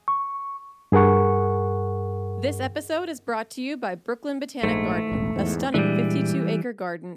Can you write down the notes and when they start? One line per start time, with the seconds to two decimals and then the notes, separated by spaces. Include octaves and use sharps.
0.08 C#6
0.92 G2 G#4 A#4 F#5 C#6
4.63 A#1 G#2 A3
5.11 E1 A1
5.36 E2 G#2
5.74 A#2 E3 G3 G#3 D4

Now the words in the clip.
This episode is brought to you by Brooklyn Botanic Garden, a stunning 52 acre garden